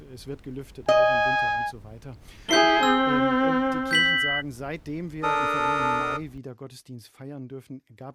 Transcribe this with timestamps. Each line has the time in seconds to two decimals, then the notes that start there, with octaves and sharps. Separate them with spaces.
0.89 D#5 G#5
2.49 E4 G#4 G6 C7 G7
2.83 C4 E6
3.91 G6 B6 F#7
5.23 D4 A4 A#4 D#6